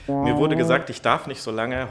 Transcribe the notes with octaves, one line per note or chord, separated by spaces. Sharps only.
C#3
D3
D#3
E3